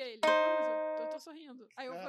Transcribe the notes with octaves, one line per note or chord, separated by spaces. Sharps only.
D#4 C5